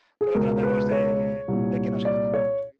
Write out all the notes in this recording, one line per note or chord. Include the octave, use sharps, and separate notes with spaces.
G#4
C#2 B2 A#4
B4
C#5
C2 A#2
D5
C#5